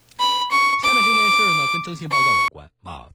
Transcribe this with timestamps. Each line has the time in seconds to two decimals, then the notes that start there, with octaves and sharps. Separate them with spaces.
0.19 B5
0.51 C#6
0.83 D6
2.11 C#6